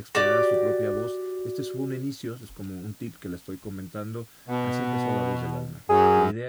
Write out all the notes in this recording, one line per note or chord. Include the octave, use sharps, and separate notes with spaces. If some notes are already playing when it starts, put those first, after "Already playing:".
F#4 G4 D5
B2
F#2 G#4